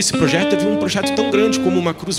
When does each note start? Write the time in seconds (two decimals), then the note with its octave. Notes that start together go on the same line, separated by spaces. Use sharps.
0.14 C4
0.27 C#4
0.42 D4
1.03 C#4
1.18 C#4
1.34 C4